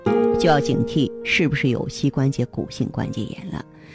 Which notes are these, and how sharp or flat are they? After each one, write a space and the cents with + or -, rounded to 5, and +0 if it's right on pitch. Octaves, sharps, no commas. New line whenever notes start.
A#3 +0 G#4 -15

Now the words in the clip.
就要警惕是不是有膝关节骨性关节炎了。